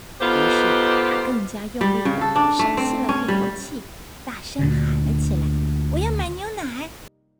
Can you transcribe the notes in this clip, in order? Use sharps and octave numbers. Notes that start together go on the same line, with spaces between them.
B3 D#4 F4 G4 A4 C5
G3
C#3
A4
D4
A3
C4
C#4
G3
D2 A#2 D3